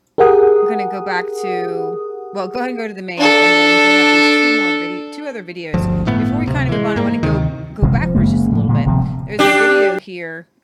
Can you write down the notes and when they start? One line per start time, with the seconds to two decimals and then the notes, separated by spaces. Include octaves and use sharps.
0.18 G4 G#4 A#4 F#5 D#6
3.18 D4 A4
5.74 G1 D2 F3
6.06 G1 A2 A3 B3
6.46 D1 C3
6.69 E3 G#3
6.96 G#2 A#3
7.23 D2 C3 D#3
7.82 D#1 C3 E3 G#3
7.97 F3
8.15 F#1 C#3 G#3 A#3
8.52 A2 F3
8.69 A#2 D3 G3 G#3
8.86 D1 C3 F3 C4
9.39 D4 G4